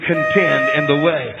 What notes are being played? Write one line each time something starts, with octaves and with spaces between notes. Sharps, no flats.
D#5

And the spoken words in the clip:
contend in the way.